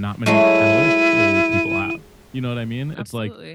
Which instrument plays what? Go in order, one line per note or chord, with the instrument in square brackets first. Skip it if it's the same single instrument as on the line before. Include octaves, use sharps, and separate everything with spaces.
[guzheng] F#3 G#3 A3 [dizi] E4 [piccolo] D#7